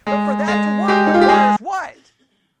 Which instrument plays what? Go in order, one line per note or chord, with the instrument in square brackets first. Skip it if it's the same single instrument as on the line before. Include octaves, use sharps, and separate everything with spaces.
[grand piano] G#3
G#3
G#3 G4
D#4
F4
G4
G#3 G#4